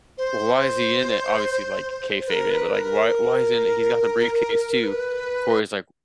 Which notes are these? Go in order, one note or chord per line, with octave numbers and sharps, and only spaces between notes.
C5
B4
A#4
B4
A#4
B4